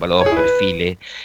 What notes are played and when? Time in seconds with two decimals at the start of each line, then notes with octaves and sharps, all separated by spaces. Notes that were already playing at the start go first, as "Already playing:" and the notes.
0.21 C#5
0.26 G#4
0.31 E4
0.36 B4